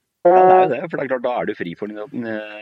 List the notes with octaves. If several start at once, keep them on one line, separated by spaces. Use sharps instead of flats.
F3
F#3